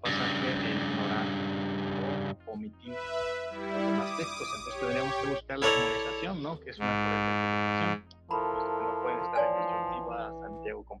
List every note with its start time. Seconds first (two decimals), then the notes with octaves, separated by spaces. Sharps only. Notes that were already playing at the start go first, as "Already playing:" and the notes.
0.06 G2 C#3
2.84 B4 E5
3.49 G3 E4
3.91 D6 D#6
4.64 G4 C#5
5.62 E4 A4 C#5 D5 A#5
6.79 G#2
8.31 F3 E4 A4 A#4 A#5 B5
9.36 E3 C#5 D5 G#5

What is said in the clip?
pasaje e ignorar o omitir los demás textos. Entonces tendríamos que buscar la armonización, ¿no? Que es una correcta interpretación, puesto que no pueden estar en disyuntiva Santiago con